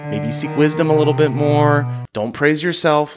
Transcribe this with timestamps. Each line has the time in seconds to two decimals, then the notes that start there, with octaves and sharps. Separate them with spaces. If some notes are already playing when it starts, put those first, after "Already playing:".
Already playing: D3
0.40 D#3
0.87 C3
1.34 B2